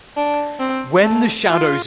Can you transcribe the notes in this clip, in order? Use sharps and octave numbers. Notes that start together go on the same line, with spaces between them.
D4
C4
A3
F4